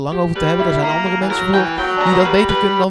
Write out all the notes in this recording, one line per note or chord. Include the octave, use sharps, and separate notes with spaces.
G4
G3 B4
E4
A#3 A#5
A#4
E3
F#3 A#4
E3 G5
F#3 G5
D4
C#4 A#5
B3
A#3
G3 B4
B4